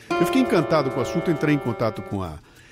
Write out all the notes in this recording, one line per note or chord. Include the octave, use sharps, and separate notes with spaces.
A2 F#3 G3 F4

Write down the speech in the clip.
Eu fiquei encantado com o assunto, entrei em contato com a,